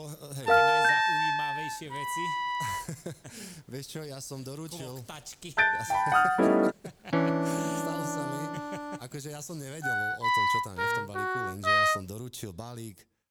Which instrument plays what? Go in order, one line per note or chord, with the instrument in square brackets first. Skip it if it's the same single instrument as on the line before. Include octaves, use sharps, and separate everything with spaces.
[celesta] A#4 F5 F6 [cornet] A5
[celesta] G6 A#6
[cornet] B5
[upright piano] A5 F#6 G6 A6 D7
G5 A5 B5
F#5 D#6 F6
G3 A3 B3 C#4 D#4 E4
[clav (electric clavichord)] E3 C#4 [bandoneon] D4
[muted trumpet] F#5
B5
A#4
F#4
D#5